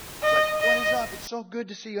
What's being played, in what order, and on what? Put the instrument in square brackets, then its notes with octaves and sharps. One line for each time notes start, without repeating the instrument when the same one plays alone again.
[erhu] D#5
D#5